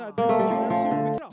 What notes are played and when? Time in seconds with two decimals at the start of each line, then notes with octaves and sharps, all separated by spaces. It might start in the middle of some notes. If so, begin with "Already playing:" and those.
0.18 A#3
0.29 A3
0.39 G3
0.50 F3
0.70 F3
0.91 D3